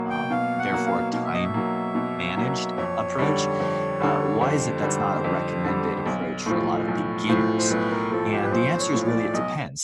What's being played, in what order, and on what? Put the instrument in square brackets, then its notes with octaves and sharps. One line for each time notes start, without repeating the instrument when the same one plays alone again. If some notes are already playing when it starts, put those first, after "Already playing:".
Already playing: [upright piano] B2 F#3 A#3
[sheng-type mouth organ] G5
[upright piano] B2 [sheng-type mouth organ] F5
[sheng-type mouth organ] F#5
[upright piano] F#3 A#3
[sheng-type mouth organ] F5
[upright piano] B2 [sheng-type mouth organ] F5
[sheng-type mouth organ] E5
D#5
E5
[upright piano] F#3 A#3
B2
F#3 A#3
[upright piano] F2 [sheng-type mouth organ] C#5
[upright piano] D3 G3
F2
D3 G3
[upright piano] F2 [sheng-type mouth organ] C5
[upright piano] D3 G3
F2
D3 G3
B1
A2 F3
B1
A2 F3
[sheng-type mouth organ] C5
[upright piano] B1 [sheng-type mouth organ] B4
[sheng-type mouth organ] A#4
[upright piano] A2 F3 [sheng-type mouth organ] A4
[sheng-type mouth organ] G4
B4
[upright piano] B1 [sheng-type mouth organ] C5
[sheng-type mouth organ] C#5
[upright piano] A2 F3
[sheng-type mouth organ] C#5
D5
[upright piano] B1 [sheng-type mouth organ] D#5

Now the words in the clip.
um, therefore time managed approach, uh, why is it that's not a recommended approach for a lot of beginners? And the answer is really it depends.